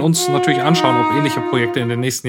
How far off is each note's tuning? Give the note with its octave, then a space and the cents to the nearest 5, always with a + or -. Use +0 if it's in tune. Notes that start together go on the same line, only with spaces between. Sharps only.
F#4 -45
D#4 +10
F4 +10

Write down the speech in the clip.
uns natürlich anschauen, ob ähnliche Projekte in den nächsten